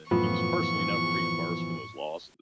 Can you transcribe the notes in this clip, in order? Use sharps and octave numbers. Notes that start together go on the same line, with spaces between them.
F#2 A2 E3 F3 B3 F4 C#6